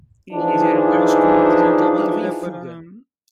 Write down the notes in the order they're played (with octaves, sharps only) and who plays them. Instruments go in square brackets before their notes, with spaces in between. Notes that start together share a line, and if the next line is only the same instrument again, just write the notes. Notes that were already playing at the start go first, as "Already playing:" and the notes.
[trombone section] E3 F3 D4 D#4 G#4